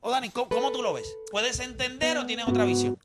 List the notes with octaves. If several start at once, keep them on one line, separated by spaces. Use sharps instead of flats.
A4 B4
B3
E2 G#2 B3 F#4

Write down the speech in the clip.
Odani, ¿cómo, cómo tú lo ves? ¿Puedes entender o tienes otra visión?